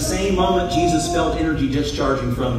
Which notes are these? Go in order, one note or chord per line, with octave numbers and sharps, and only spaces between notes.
F3 D#4 D#5
A#2 F4 F5
A#2 F4 F5
F3 F4 F5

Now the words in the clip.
same moment, Jesus felt energy discharging from